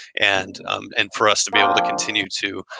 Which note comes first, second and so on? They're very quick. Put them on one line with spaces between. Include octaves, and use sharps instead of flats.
A#3 C4 D4 F3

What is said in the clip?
and um, and for us to be able to continue to